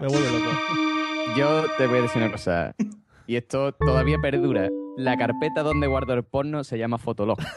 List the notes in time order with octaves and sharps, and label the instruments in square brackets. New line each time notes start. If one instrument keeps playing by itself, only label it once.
[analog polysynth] D#4 D6
[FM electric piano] D2 D3 D#3 A4 C#6 A6
F4
D4 B4
C4 A5
D#2 C#6 C7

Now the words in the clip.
Me vuelve loco. Yo te voy a decir una cosa. Y esto todavía perdura. La carpeta donde guardo el porno se llama Fotolog.